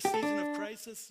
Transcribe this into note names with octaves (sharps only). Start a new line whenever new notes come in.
G4
A4
D4